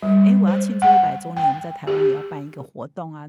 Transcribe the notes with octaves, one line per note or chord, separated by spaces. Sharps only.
G3
C5
F#5
G5
G4